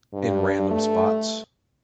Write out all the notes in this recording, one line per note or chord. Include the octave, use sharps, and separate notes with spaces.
G2
A3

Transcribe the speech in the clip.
in random spots.